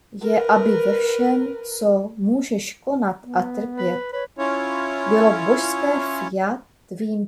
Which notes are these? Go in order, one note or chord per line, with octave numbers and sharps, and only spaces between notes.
A#4 B4
B3
B4
B4 C#5
C#4 E4 F4 C#5